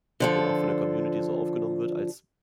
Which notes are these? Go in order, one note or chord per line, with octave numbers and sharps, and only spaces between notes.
D3 F3 A4